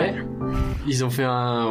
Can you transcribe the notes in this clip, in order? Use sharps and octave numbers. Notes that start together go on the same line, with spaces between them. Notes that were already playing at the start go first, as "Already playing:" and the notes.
Already playing: E2 C3 A3
C2 C3 G3 D6
E6